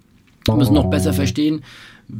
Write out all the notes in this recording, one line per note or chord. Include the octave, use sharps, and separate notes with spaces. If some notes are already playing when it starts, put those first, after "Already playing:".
A2
B2
G#2
E2
F#2